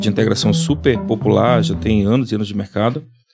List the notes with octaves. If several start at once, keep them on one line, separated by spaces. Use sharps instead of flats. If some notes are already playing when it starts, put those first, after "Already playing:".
Already playing: G3
C3
E3
E2
G3
C3
E3
E2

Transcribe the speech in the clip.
de integração super popular, já tem anos e anos de mercado.